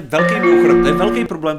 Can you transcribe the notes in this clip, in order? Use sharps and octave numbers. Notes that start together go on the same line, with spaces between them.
F3 C5
A#3
F4
A#3
F3
F3
A#3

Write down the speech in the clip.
velký mimochodem, to je velký problém